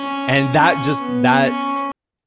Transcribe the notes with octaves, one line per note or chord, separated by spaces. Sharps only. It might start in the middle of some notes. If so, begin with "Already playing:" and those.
Already playing: C#4
C#4
B3
C#4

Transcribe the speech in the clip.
and that just that